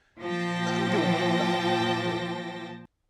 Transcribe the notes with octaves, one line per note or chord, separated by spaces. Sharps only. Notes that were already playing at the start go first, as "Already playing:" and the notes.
A#2 F3 C5 G5 A5 A#6